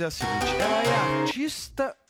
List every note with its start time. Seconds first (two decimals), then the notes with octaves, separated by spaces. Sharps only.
0.20 F#4 A4 A#4
0.41 B3 G4
0.60 C4 C#4 E4
0.85 C#3 D#4 A#4 C5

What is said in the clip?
é a seguinte: ela é artista